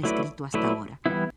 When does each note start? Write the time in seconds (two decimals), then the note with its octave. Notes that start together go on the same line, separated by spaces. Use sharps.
0.03 F#3 A3 E4 B4 D5
0.54 F#3 A3 E4 B4 D5
1.06 E3 G3 B3 E4